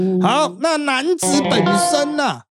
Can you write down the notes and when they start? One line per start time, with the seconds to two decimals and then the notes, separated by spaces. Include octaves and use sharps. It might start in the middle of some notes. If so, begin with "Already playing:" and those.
1.23 F#3
1.34 G3
1.45 F3
1.55 E3
1.66 F4